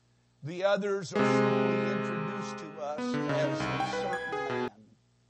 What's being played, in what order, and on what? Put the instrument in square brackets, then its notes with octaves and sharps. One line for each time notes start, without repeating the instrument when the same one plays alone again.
[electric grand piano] C3 G#3
B3
D3
C#3
D#4
C2
G5
B4
G#6
G#4
B2